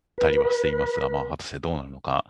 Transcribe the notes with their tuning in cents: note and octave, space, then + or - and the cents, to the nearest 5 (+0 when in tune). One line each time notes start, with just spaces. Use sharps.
B4 -35